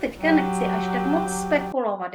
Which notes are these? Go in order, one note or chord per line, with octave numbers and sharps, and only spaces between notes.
F#3 G4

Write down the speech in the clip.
teďka nechci až tak moc spekulovat,